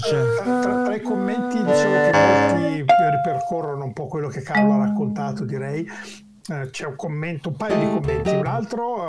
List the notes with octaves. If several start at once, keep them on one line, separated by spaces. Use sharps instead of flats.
A#4
B3
B3
D3 D5
G#2 C#4
F5
G#3 D#5
G#3 A3 E4 G4 D#5
D2 A4
F#3 G4 D#5
C3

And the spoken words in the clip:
c'è. Tra, tra, tra, i commenti diciamo che molti ripercorrono un po' quello che Carlo ha raccontato, direi. eh, c'è un commento, un paio di commenti. Un altro